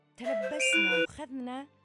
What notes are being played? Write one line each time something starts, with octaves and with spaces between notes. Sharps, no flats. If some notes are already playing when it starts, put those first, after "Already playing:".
E5
C5
D7 D#7 F7
E4 F#6 D7
B4